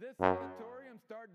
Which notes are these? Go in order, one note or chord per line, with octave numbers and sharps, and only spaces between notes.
F#2